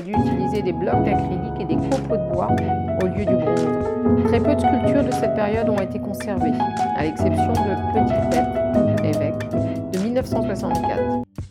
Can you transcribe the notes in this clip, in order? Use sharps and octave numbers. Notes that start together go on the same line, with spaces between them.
E1 D#2 C#3 G#5
C#2 C#3 E3 F#5
F#5
C#2 C#3 E3
D#5
D#5
F#1 F#2 C#3 E3 F#5
F#5
E5
B1 B2 D#5
G#4
G#4
A4
F#1 E2 B2 G#4
A4
E5
F#5
E1 E2 C#3 D#5
F#5
E5
F#1 E2 B2 D#5
B1 A2 E3 F#5
G#5
F#5
F#1 F#2 D#3 E5
F#5
G#5
C#2 B2 F#5
E5
E5
F#5
E5
A1 G#2 D#3 D#5
D#5
D#5
G#1 G#2 E3 E5
C#2 B2 E5
G#5
G#5
B4